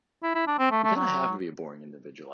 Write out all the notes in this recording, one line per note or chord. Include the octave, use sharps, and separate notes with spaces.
E4
E4
D4
C4
A3
A3
F#3